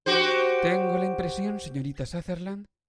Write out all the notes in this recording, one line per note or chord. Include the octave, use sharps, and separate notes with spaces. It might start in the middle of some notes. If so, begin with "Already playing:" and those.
F#4 G4 C5